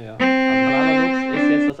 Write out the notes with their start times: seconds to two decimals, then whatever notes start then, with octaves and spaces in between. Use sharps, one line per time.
0.20 C4
1.33 D4